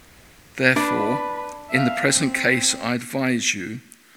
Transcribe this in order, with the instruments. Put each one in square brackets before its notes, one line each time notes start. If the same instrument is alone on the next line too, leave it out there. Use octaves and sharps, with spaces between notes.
[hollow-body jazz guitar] D4 [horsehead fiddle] B4 B5
[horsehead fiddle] E5 F5
C4